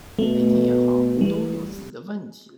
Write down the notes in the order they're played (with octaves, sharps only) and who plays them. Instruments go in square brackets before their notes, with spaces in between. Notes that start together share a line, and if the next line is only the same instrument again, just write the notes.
[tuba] B2 [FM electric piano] A3
[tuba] E3 [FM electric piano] G3